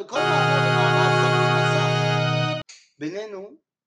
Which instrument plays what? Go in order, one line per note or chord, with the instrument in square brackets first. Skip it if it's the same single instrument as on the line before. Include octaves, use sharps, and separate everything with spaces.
[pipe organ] B2 D#3 [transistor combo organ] D#4 D#5 F#5 [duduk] F#4 [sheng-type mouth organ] G#4 F6